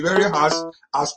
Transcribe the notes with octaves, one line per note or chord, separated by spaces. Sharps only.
G#3
F#3
E3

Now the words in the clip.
very harsh as